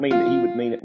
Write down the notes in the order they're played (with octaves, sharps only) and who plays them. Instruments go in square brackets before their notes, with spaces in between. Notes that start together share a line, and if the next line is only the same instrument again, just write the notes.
[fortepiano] F4